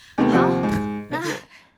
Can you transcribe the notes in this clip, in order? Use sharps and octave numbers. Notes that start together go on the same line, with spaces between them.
D#2 C3 D#3 A3 B3
D#2 C3 F3 F#5
G#2